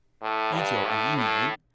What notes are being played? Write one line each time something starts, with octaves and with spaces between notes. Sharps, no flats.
A2
G2
A2
A2